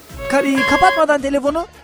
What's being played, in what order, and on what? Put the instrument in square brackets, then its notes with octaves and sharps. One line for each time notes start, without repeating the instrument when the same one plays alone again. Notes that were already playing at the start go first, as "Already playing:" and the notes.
[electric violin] C#5
[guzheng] C#5 [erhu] C6 [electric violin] G#6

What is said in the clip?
Ka- e, kapatmadan telefonu